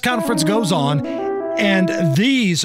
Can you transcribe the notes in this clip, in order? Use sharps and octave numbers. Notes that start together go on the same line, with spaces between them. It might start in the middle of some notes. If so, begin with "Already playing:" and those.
E4
C#4
D#4
C#4
B3
C#4
E4
G4
E4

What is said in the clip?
conference goes on, and these